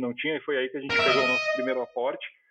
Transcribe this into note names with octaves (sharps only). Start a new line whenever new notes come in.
A#4
E5
D#5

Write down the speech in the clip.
não tinha e foi aí que a gente pegou o nosso primeiro aporte.